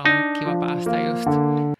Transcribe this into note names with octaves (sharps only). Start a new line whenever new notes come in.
D4 D#4
F3
A#3
D3